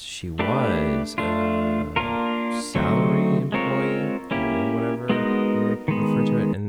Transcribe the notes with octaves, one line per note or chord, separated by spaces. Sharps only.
A3 D4 G4 B4
A3 D4 F4
A#3 D4 F4 A#4
D3 F#3 A3 C4 D#4
G#3 C4 F4 A#4 C#5
A#3 C#4 E4 G4
G#3 B3 D#4 F#4 A#4
D#3 G#3 B3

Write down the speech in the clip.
she was a salary employee or whatever they refer to it, and